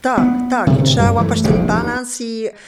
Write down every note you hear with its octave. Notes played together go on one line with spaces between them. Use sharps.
B3
D1 C3
F#2
E3 F3 A3
F1 A#1 D#2 C3
D#2